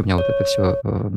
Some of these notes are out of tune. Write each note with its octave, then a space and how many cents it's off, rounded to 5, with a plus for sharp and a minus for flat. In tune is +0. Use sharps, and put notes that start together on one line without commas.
C#5 +0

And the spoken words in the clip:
У меня вот это все